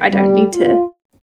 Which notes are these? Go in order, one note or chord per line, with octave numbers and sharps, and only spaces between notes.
G3
F4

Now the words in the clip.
I don't need to